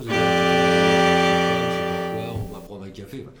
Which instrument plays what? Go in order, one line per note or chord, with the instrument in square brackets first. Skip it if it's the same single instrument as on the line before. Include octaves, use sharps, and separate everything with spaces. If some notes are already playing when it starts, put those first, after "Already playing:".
[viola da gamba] F2 G4 D5